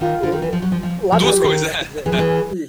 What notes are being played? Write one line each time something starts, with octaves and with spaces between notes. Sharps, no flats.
D#3 F4
D3
D#3
E3
F3
F#3
F3
F3
F3
E3 G4
D#3
E3 G#4
F3
E3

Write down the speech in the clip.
Duas coisas, né?